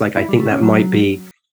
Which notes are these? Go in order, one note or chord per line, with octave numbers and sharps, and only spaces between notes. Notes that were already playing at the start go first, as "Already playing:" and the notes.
E4
G3
A3
C#4
F#3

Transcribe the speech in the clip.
Like I think that might be